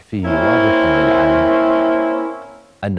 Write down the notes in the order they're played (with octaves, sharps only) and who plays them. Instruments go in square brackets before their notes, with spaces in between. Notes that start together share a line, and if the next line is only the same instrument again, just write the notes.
[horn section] A#3 C4 C#4 E4